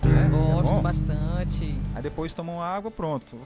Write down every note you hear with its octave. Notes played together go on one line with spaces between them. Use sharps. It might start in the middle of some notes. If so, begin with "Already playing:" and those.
G1 C3 D#3